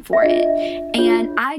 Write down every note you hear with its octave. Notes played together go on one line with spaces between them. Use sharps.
E5
D4 F4 G#4 C#5 D#5
D4 F4 G#4 C#5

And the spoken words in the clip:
for it and i